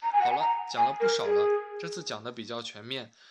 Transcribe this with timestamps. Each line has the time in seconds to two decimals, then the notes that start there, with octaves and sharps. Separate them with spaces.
0.03 A#5
0.13 G#5
0.21 F#5
0.31 G#5
0.40 A#5
0.77 G#5
1.00 A#4
1.25 G#4